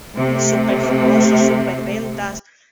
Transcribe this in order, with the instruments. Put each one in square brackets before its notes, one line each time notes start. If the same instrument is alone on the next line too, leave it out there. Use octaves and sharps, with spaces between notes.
[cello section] C3 A3